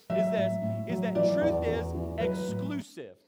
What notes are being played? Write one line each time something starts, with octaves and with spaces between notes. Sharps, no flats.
F#3 E5
A2
A2
F#3
E3 D5
E2
E2
E3
F#3 B4
A2